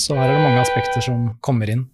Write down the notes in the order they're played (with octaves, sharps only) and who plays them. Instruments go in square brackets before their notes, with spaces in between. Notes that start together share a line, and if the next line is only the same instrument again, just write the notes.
[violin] B4 G5